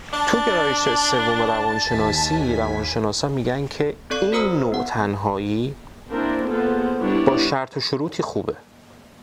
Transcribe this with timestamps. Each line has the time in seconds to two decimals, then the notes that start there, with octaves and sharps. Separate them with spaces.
0.13 D4 A5
1.84 D#2 G#5 B6
4.10 C4 A4 D5 C#6 C7
4.32 F#4 A#4 C5 A#5 D#6 E6
4.72 B3 F#5
6.08 A#3 C4 D4 E4 A#4
6.47 A#3 B3 F4 G#4 A4 C5
6.99 G3 B3 D4 E4 C#5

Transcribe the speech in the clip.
تو گرایش سوم روانشناسی روانشناسا میگن که این نوع تنهایی با شرط و شروطی خوبه.